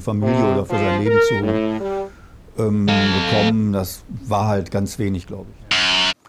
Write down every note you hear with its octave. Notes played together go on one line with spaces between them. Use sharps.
C3
F3
A#4
A2
G3
A4 F5
F#2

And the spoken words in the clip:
Familie oder für sein Leben zu ähm, bekommen, das war halt ganz wenig, glaube ich. Ja.